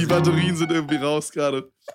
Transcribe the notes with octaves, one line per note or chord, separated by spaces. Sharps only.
F#2 D#3 F#3 F4
F4
F#5
F#5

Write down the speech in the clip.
Die Batterien sind irgendwie raus gerade.